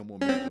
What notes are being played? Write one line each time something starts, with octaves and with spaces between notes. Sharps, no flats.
C#4
C4